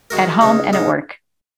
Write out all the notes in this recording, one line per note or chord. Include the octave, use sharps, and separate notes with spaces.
D#3 G#3 F#4 A#4
C#2 C#3 G#3 D#4
C#3 G#3 D#4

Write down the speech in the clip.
at home and at work,